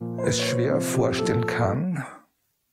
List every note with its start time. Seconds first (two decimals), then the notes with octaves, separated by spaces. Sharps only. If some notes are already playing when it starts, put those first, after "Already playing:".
Already playing: A#2 F3
0.18 C5
0.23 F3 B4
0.26 A#2
0.39 C#5
0.47 C5
0.70 C3 C5
0.75 F3
0.94 G4
1.18 A#2 F3 A4